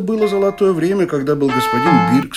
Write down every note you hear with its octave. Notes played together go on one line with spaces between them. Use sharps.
F4 C#5
A4
F3 C5 F5 G#5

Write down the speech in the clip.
было золотое время, когда был господин Бирк,